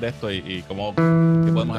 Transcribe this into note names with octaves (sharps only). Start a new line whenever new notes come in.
E3